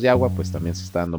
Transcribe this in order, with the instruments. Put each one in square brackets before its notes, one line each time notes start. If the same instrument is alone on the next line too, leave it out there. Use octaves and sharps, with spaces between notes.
[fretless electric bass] F#2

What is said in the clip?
de agua, pues también se está dando